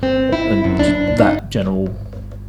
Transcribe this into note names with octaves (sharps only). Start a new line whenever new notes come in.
C4
E4
F#2
D4
D#4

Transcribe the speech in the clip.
and just that general.